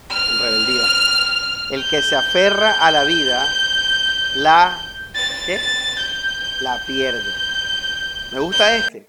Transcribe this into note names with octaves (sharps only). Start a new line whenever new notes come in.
F6
G6
A6
A6
G6
G6
G6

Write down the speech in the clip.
en rebeldía. El que se aferra a la vida, la, ¿qué? La pierde. Me gusta este,